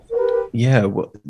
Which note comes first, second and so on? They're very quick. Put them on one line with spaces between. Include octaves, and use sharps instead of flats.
A#4 B4 G4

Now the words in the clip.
Yeah, well,